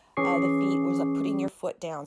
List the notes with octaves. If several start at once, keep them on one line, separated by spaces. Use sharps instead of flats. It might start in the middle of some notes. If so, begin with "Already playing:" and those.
E3 C#4 G#4 C#6 D6 C7